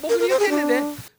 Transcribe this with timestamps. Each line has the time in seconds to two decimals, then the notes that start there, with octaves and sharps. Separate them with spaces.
0.09 A#4
0.19 A#4
0.29 C5
0.40 G#4
0.50 D4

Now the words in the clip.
僕に言ってんねんで。